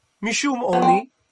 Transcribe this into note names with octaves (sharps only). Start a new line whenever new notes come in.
B3
C4